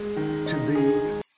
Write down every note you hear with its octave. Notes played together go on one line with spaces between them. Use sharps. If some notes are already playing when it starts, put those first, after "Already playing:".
Already playing: G#3
D#3
D#4
G#4
G#3